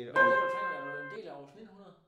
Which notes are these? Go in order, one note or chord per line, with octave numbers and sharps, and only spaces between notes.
C5